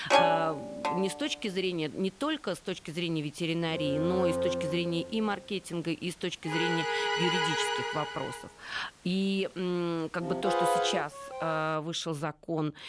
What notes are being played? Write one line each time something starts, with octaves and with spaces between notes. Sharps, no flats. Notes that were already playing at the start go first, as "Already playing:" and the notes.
G3 C#4 D4 G#5
D3
F2 F3
G#4 A#4 B5 F#6
C3 F3
F4 G#4 B4 C5 F5 F#5
C#5
C5 G5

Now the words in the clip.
а, не с точки зрения, не только с точки зрения ветеринарии, но и с точки зрения и маркетинга, и с точки зрения юридических вопросов. И как бы то, что сейчас э, вышел закон,